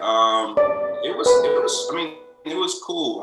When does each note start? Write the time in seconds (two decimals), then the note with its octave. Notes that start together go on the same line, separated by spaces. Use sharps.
0.57 D5
1.26 B4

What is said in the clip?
Um, it was it was. I mean, it was cool.